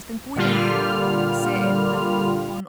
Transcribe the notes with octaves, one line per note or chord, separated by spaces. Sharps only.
A#2 D3 G3 F4 F6